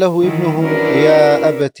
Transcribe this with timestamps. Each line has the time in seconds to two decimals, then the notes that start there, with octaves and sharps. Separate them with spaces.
0.21 D#3 E3 F#3 E4
0.60 C#4 D4 E4 F#4 A#4 B4